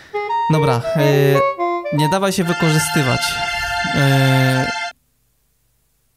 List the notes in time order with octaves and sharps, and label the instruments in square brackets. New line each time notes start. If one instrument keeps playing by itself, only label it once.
[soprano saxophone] G#4
A#5
A#4
E5
D#4
G4
C#5
F4
D5
A#5
[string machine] F5 A5 F6 G6 A6 C7